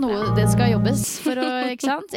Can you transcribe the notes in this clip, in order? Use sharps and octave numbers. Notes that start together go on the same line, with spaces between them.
A#1 A#2 G3 G#3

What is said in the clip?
Noe, det skal jobbes for å Ikke sant?